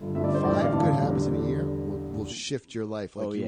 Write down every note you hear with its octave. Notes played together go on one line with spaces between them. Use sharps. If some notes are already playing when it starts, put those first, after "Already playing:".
Already playing: G1 G2 D3 F3
G1 G2 D3 F3 E5
D5
C5
A1 G2 D3 D5
D5
F5
A1 G2 D3 A5
E2 D3 G3
E2 D3 G3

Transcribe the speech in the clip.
Five good habits in a year will will shift your life like Oh, you yeah.